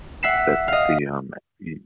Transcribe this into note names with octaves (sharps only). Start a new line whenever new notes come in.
E5 F#5 B6 C7 E7
D#5 F5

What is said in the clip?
that the um,